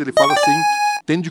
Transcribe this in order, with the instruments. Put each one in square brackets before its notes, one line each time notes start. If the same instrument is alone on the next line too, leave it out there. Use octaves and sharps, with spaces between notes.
[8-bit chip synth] D#5
C#6
G5
D5
G#5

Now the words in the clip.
ele fala assim: tende